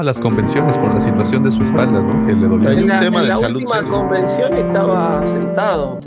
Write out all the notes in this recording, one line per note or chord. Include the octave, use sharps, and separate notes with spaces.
A#2
C3
D#3
D3
C3
A2
G2
A2
A2
C3
D#3
C3
A2
A2
A#2
A#2
C3
D3
C3
G3
G3
F3
F3
A3
G3
F3
G3